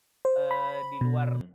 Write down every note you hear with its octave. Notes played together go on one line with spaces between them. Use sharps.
C5
B5
B2